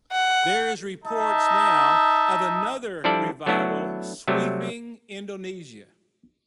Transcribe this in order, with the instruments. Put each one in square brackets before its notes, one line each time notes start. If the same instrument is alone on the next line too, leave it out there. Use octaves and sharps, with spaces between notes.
[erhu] F#5
[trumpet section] D#4 D#5 E5 A5
[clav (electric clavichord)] F3 G3 D4 E4 A4 D5
F#3 A3 B3 D4 E4 F#4
C3 F#3 G3 A3